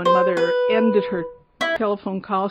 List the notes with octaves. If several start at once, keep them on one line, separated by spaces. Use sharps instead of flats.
C5
B4
E4